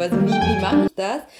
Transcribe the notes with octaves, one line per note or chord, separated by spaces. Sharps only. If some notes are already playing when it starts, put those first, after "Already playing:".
Already playing: C3
D#3 G3 A#3
G5
F2 G#5
G3 A#3 D4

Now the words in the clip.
Also wie, wie mache ich das,